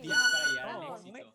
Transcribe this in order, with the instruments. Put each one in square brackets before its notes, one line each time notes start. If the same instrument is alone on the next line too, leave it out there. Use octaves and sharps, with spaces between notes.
[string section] F#6